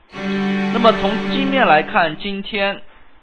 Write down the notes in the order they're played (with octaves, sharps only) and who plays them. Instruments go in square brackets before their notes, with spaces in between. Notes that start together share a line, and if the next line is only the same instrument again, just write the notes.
[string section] D3 G3 F#4 A4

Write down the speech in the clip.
那么从资金面来看，今天。